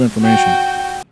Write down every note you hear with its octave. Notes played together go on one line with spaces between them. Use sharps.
F#4 G5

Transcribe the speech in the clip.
information.